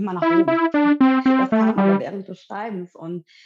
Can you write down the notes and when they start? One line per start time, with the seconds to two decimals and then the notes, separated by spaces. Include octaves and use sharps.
0.22 E4
0.48 E4
0.74 D4
1.01 C4
1.26 C4
1.52 A3
1.78 G3